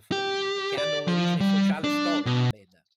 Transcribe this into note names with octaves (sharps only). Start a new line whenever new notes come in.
G4
D5
F3
G3
D4
B2